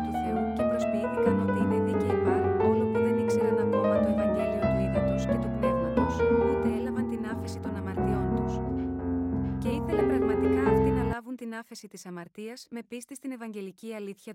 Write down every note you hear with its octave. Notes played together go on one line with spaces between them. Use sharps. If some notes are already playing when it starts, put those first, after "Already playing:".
Already playing: D#2 G5
F#5
A3
F5
A#2 D#5
E5
A#2
B4
A#4
G2 B4
B4
G2
A4
F#2 G#4
G4
F#2 F#4
G4
A2 A4
A2 A#4
G#2 A#4
A4
A#4
G#2
C5
D#5
D2 D5
D#5
F#3
E5
C2 E5
C2 D5
A#2 C#5
A#2 C5
E2 B4
A#4
A#3
G4
A#2
A#2
F#2
F#2
C2 F#4
A#3
F2
F2
C2
A#3
G#4
F2 G4
G#4
F2
G#4
C2 A4